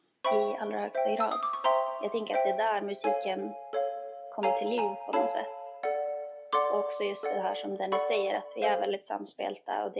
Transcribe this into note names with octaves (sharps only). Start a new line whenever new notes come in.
C5 E5 G5 B5 C#6
C5 E5 G5
E6
D#6
D6
C#6
C5 E5 G5 A#5 C6
C5 E5 G5
A4 C#5 F5 G#5
A4 C#5 F5
A4 C#5 F5 G#5 A#5
G#5 A#5
A4 C#5 F5 A5 B5
A4 D5 F#5
A4 D5 F#5 C6 D6
A4 D5 F#5
A4 D5 F#5 B5 C#6
A4 C5 F5